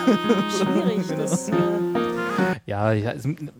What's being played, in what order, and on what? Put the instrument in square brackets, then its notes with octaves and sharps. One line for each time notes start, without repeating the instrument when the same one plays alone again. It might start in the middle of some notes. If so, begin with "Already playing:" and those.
Already playing: [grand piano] F3 [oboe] D#4
[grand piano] G#3
F#3
C4
[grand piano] F3 [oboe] D#4
[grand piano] A#3 [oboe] D#4
[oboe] F4
G#4
[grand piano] F#3 [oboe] F#4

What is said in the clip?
schwierig. Genau. das, äh, Ja, ja, es,